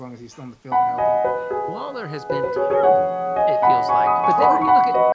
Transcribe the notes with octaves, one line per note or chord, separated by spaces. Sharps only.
F#5 B5
D#5 G#5
B4
G#4
B4
B4
G#4 C#5
G#4 C#5
C#5 F#5
D#5 G#5
F#5 B5
G#5 C#6
B5 D#6
G#5 C#6
F#5 B5
C#6
F#5 B5
B4 D#5